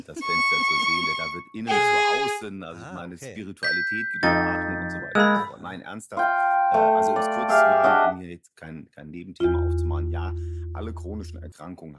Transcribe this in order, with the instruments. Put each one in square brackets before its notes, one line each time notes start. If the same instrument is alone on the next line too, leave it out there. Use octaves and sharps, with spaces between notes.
[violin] C#6
G#4
[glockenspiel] G6 B6
[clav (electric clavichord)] F2 D#4 [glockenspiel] A6
[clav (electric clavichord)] G#3 A#3 [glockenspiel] B5 E6
[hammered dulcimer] F4 G5
A3
D5
G4 G#4 E5 F5
D4 F#4 D#5 E5
[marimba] E2 F4